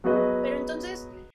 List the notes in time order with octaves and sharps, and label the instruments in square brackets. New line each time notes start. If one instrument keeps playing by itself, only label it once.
[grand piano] F#3 B3 F#4 G#4 B4 D#5